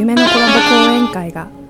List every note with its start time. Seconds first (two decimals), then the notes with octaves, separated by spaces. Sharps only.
0.17 E4
0.27 F4
0.37 D5
0.47 C#4
0.57 D4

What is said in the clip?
夢のコラボ講演会が